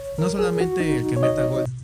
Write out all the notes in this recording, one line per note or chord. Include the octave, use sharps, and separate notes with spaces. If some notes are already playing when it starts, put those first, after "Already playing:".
Already playing: C#5
A#4
G#4
F#4
D#4
C#5
D#5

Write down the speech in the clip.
No solamente el que meta gol